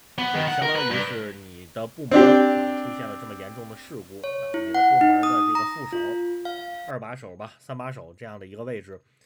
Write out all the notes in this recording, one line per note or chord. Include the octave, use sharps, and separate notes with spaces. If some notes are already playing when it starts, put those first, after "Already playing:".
B3
D#3
F#5
A#4
B4
G2
C4 D4 G4
C#5
E4
F#5
D#4
D#6
A#5
F4
F5